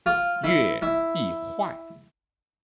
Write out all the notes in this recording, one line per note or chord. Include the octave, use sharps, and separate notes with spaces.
F4
E4
E4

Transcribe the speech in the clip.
乐。必坏。